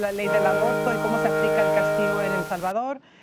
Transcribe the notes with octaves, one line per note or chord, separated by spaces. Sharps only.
D#3 G#3 A#4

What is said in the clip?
la ley del aborto y cómo se aplica el castigo en El Salvador.